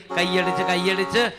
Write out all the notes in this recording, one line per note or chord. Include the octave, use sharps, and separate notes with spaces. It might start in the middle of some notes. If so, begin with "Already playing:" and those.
F#3 C#4 F#4 G#4
A#4
G#4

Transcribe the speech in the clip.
കൈയടിച്ച് കൈയടിച്ച്